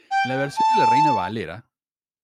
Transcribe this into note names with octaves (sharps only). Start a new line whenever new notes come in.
G5
A5